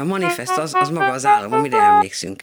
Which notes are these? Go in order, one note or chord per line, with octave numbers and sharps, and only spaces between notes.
F4
F#4
F#4
G4
G#4
A4
A4
G#4